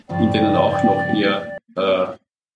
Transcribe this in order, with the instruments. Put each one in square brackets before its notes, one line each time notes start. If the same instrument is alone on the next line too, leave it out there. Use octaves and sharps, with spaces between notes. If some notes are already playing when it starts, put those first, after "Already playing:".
[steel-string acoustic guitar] G2 C#3 F3 [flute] D5 [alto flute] G5